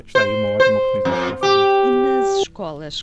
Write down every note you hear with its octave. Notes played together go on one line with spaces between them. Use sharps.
C5
C5
F2
G4